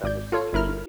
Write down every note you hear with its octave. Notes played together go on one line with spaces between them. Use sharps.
G#1 D5 G6
F4 A4 C#5
G1 E4 A#4 F6